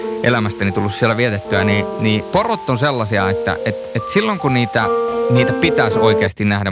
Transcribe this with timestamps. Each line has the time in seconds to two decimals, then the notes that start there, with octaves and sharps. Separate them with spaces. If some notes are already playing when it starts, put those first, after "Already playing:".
Already playing: A3 A#3 F4 A4
0.29 F4
0.70 G5
1.11 D#5
1.45 A3
1.53 G3 D#5
1.93 F4
2.34 A5
2.75 D#5
3.17 A#3 D#5
3.58 C5
3.98 D6
4.40 G5
4.81 A#3 D6
5.08 A#3
5.23 C5
5.36 C4
5.63 A#3 A4
5.90 A3
6.04 D5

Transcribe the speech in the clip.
elämästäni tullut siellä vietettyä. Niin, niin porot on sellaisia, että et, et silloin kun niitä niitä pitäisi oikeasti nähdä.